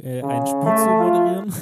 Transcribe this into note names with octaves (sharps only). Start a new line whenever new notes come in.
C#3
A3
F4